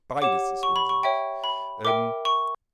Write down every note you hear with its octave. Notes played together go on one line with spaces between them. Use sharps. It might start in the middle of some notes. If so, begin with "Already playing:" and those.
G4 C#5 F#5 D6
C#6
B5
C#6
C#5 E5 G5
B5
A#4 E5 G5 D6
C#6